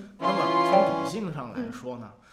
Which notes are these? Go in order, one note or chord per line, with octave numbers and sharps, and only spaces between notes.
E3 C#4 E4 F4 C6
C#5 D5 G5